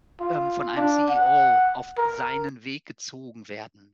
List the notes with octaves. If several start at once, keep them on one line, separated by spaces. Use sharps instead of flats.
F4
D4
F#5
A#4